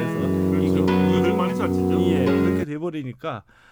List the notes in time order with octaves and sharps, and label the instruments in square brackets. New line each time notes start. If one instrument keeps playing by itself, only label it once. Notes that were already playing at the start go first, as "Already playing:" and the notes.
Already playing: [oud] E3 G#3
[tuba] F#2
[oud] F#3 B3
[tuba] F#2
[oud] G#3 C#4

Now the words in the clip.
해서 그렇죠. 이게 그들만이 잔치죠. 예, 그렇게 돼버리니까